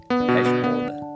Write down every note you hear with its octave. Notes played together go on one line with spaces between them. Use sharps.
B3
B2
B3
B3